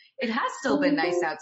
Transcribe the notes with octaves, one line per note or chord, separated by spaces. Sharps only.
A#6
C#4 D4
F4 F#4 C5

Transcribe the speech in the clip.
it has still been nice out.